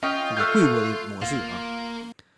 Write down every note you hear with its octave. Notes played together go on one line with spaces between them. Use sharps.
C#4 F4 D#5 G5
A3 A#3 F5 E6 F#6 G6
D1 A#3 F4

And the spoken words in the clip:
这个贵播的模式啊。